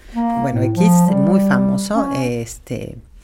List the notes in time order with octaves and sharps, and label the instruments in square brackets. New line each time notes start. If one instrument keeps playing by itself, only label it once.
[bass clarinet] A#3
A2
F3
G3
C#4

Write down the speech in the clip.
bueno, X, muy famoso, este,